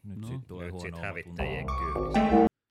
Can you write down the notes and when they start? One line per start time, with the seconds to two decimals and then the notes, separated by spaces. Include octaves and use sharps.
1.40 C2
1.68 C#6 D6
1.95 G#1
2.14 G#3 A3 G5
2.31 C2